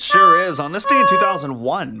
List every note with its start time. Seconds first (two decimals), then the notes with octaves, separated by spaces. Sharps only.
0.11 D5
0.85 C#5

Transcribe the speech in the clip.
sure is. On this day in 2001,